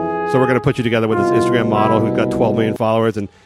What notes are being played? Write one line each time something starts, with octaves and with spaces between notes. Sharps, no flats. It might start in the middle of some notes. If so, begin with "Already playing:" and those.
Already playing: F2 E3 G#4
C2 B2 F4
E4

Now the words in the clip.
So we're going to put you together with this Instagram model who's got 12 million followers, and